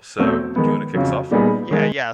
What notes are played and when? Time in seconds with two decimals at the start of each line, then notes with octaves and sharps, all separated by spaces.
0.18 E2 B2 F#3 A3 C4
0.56 D#3 G#3 B3
0.94 F2 C#3 F#3
1.31 A#2 G3 B3 D#4 G#4
1.71 D#3 G#3